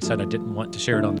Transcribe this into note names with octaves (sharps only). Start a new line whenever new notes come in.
G2 F3 A3
D3 A3 E4